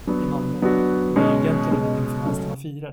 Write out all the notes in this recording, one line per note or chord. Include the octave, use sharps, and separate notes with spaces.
F#3 B3 D4 F#4
F#3 B3 D4 F#4
B2 G#3 C#4
B2 G#3 C#4
F#3 A3 C#4